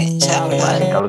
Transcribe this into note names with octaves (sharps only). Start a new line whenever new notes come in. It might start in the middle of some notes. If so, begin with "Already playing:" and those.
Already playing: E3
C#3
C#3
F#3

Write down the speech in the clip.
insya Allah. Baik, kalau